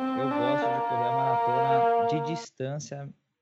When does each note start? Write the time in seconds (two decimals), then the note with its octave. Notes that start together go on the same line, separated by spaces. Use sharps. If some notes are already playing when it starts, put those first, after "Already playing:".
Already playing: C4
0.30 D4
0.62 A#3